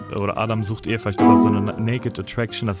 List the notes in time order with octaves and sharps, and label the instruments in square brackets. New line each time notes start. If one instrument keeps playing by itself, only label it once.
[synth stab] G#3 B3 E4 F#4 G#4